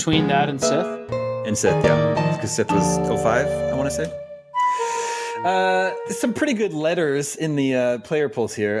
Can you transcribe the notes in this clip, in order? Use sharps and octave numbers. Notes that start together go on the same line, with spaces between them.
C#3 F3 G#3 B3 D#4
A#3 G#4 B4 E5
A#2 C5
D#3 G#4 D5 G#5
A2 D#3 A#3 D#4 A#4 D5
A2 D#3 F3 D#5 A5
D#2 D3 F3 D4 D5 A5 D#6
B5
A#4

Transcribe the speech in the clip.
between that and Sith. And Sith, yeah. Because Sith was 05, I want to say. Uh, some pretty good letters in the uh, player pulse here.